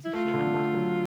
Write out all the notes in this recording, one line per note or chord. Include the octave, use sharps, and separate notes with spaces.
E4
A3 F4
D3
A3
F#3